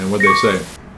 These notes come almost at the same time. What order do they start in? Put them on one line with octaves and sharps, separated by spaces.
A#6 C#7 C#6 D6